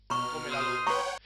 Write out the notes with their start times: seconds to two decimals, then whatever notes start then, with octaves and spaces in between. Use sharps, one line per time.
0.10 B2 A#5 C#6 F6
0.50 C5 C6 D#6
0.87 B4 C#5 F#5 G5 A#5 C#6